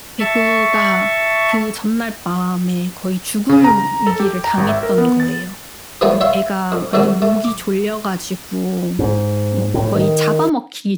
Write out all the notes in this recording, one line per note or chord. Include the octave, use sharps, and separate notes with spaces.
E5 A5 C#6
C#3
A#5
A4
G4
A#5
G#1
E5
A#4
B3
A6
E3 F3 G3 A3 B3 C#5
C#5 E5 F5 C6
F2
D#2 G#2 D#3 F#3 G#3 C4
A3
D6
G#2
A2
D#3